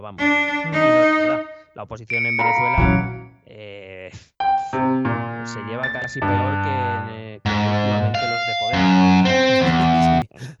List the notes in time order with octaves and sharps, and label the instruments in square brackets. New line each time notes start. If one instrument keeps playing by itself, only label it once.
[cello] D4
D#4
[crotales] C#7 D7
[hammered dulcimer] F5 A#5 B5
[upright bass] A#2 [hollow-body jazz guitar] E3 F#3 C#4
[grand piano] G5
C3
A#2
A6
G2
[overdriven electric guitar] G#2
F5
F#2
C4
E2